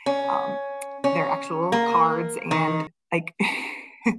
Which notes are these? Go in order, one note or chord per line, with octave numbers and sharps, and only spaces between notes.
C#4
C#4
A#3
D#3